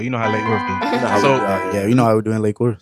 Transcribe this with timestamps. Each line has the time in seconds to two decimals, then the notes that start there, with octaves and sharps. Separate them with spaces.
0.24 B3 G5 B5
0.46 B3 C6
0.53 G5 B5
0.67 B4
0.81 F5 A5
0.89 B3
1.10 B4 G5 B5
1.32 E4
1.39 G5 B5
1.54 E4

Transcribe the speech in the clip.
You know how Lake Worth do. You know how So- we do out here. Yeah, you know how we're doing Lake Worth.